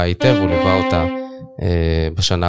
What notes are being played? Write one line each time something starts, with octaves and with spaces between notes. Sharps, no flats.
D4
C4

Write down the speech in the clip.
היטב, הוא ליווה אותה בשנה